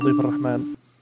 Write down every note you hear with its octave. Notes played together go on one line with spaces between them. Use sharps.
D4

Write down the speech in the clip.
ضيف الرحمن.